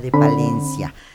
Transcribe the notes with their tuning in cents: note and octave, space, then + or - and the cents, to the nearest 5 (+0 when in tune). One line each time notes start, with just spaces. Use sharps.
D3 +0 C4 +35 B5 +0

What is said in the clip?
de Palencia.